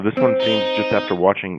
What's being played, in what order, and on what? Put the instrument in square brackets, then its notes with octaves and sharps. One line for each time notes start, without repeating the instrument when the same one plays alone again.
[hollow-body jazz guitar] C4
[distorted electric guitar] D#4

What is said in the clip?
This one seems just after watching.